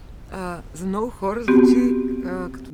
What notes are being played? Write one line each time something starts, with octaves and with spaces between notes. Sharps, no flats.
B3 C4 F#4 G4